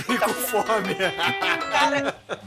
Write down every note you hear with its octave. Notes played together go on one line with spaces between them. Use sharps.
F#4 C#6
B3
B3
F#4
G4
G4
G4
E4
C#4 E5
C#4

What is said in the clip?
E com fome. Cara,